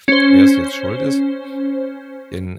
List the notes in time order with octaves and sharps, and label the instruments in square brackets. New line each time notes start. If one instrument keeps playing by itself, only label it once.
[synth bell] C#4 C5